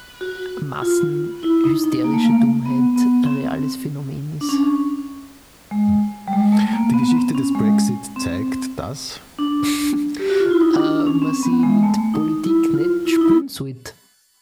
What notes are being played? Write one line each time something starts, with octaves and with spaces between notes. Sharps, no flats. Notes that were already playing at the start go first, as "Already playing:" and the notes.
F#4
F4
E4
D#4
D#4
A#3
A3
A#3
B3
B3
C4
D4
C#4
G#3
G3
G#3
A3
A#3
B3
C4
C#4
G#3
C4
D4
G4
F#4
F4
E4
D#4
D4
C#4
C4
B3
G#3
A3
D#4
E4
F4
E4
E4
D#4